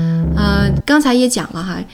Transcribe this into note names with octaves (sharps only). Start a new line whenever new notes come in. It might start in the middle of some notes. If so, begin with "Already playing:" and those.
Already playing: E3
C#2
C#3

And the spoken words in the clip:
呃，刚才也讲了哈，